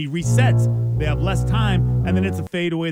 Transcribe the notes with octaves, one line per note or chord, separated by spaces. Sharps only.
A#1
B1
F#2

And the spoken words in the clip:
he resets. They have less time, and then it's a fadeaway